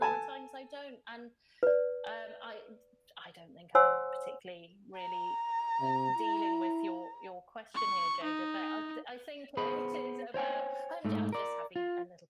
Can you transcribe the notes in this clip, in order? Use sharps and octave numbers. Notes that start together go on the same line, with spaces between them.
A4 G#5 A5
B4 D5
C5 C#5 F#5 G#5 C6 E6
A#5
C3
E4
C#6
D#4
B3 G#4 C5 B5
C5 C#5 G5 G#5
G#2 A3
A#4 D5
F4